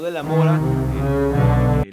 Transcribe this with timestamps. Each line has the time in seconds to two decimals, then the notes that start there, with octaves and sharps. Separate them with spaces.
0.24 D#3
0.60 C2 C3
0.96 C#3
1.32 B1 B2 D3